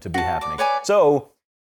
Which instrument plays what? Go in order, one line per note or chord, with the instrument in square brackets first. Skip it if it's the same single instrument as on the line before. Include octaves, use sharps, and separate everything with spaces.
[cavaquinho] F#4 A5
D5 D6
B4 C#5 D5 G#5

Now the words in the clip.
to be happening. So